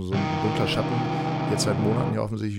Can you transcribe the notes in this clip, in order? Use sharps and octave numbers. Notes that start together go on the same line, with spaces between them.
C2 D#3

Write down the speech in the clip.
so ein dunkler Schatten jetzt seit Monaten ja offensichtlich